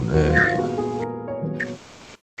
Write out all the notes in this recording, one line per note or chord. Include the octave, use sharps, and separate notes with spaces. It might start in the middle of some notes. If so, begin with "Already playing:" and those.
Already playing: D#3 F#3 B3
F#4
F4
F4
A#2 G#3 B3 F#4
G#4
A#4
C#5
A#2 F#3 B3